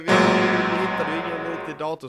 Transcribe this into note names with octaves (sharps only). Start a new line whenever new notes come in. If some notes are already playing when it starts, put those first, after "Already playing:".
A1 A#2 F#3 G#3